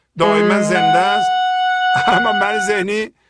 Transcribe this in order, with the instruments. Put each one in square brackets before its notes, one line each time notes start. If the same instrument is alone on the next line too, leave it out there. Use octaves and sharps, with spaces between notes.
[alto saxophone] G#3
F#5